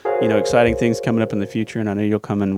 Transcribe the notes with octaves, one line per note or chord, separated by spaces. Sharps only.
F#4 G#4 A#4 C5 C#5 F5